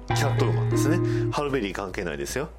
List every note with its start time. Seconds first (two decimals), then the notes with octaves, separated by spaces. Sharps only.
0.10 A#2 F4 G5 B5
0.38 G#4
0.72 D#4 F4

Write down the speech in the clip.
キャットウーマンですね。ハルベリー関係ないですよ。